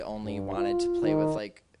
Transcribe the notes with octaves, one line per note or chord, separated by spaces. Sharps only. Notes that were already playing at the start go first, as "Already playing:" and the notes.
G2
F4
D#3